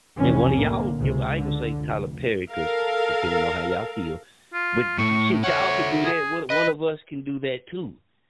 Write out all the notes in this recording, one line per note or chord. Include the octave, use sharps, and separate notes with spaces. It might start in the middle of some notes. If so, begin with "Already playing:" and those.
C2 F2 C3 E3 C#4
A2 D3 A#3
C#2 C3
D3
F1
A4 A#4 F5
F4
A2 A3 C#6
A4 C#5 E5 F#5
G#4
B4 D#5